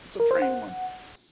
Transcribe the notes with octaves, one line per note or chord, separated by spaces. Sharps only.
A#4
C5
F#5